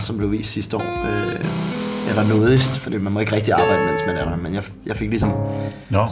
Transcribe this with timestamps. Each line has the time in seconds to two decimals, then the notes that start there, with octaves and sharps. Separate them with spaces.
0.79 F4
1.43 E3 G3
1.70 G#3 B3
2.56 D2 C3
3.58 A4 C#5
5.22 G#2 C#3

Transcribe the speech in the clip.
som blev vist sidste år. Øh, eller nådigst, fordi man må ikke rigtig arbejde, mens man er der. Men jeg, jeg fik ligesom Nå.